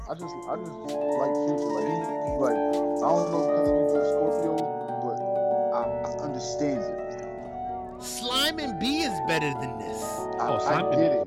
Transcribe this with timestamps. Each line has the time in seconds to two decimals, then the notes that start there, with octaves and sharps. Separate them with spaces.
0.21 F3 C6
0.53 A3
0.84 D3
0.93 G#5
1.01 A5
1.09 A#5
1.15 D3 B5
1.47 F3
1.62 B5
1.70 A#5
1.77 A3 A5
1.86 A#5
2.08 D3 A5
2.39 D3
2.48 G5
2.55 G#5
2.71 F3
3.02 A3 D5
3.10 C#5
3.18 D5
3.33 D3
3.48 D#5
3.64 D3
3.95 G3 F5
4.27 A#3
4.42 F#5
4.57 B2
4.81 F#5
4.88 B2 G5
5.20 G3
5.35 F#5
5.51 A#3
5.82 B2 E5
6.13 B2
6.29 F5
6.44 G3
6.75 A#3 D#5
6.98 E5
7.06 B2
7.22 F5
7.38 B2
7.45 F#5
7.69 F#3
8.00 B3
8.30 A2
8.62 A2 G5
8.85 G5
8.93 F#3
9.08 A5
9.24 B3
9.32 B5
9.55 A2 F5
9.86 A2
10.02 D#5
10.18 F#3
10.48 B3 D#5
10.57 E5
10.66 D#5
10.80 A2 D5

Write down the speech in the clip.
I just. I just like Future. Like he. He's like. I don't know because we both Scorpios, but I, I understand it. Slime and B is better than this. I, Oh, I Simon get B is it.